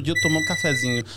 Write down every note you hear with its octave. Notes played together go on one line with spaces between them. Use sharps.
B6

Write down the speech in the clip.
dia tomando cafezinho